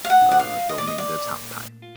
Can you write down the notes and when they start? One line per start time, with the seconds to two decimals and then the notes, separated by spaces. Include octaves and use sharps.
0.05 F5
0.10 F#5
0.32 F#5
0.39 F5
0.69 D#5
0.78 D5
0.87 D#5
0.98 D5